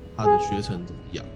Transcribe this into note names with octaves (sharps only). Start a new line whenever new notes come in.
G#4